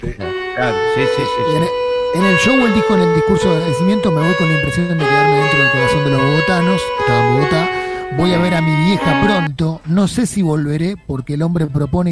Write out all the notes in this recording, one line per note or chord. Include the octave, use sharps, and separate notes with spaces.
F#4
A4
B4
C#5
A4
B4
C#5
G#4
C#5
B4
C#5
B4
G#4
F#4
D#4
C#4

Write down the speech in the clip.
Realmente. Claro, sí, sí, sí. sí. En, en el show él dijo en el discurso de agradecimiento, me voy con la impresión de quedarme dentro del corazón de los bogotanos, estaba en Bogotá, voy a ver a mi vieja pronto, no sé si volveré porque el hombre propone